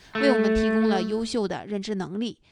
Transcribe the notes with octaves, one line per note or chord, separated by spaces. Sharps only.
A3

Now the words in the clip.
为我们提供了优秀的认知能力。